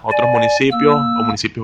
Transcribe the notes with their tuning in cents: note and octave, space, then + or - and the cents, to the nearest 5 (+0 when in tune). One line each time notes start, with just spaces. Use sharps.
D5 +5 G#5 +20
A#3 +10 E6 +0